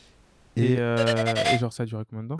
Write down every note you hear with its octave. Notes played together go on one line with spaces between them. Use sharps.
C#5
D5
E5
F5
E5
F5